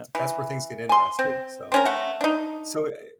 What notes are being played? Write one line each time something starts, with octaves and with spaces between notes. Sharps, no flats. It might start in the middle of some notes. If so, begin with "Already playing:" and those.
E3
G#5 C6
C4
C4 C#4 A#4
A3 F#5
D4 D#4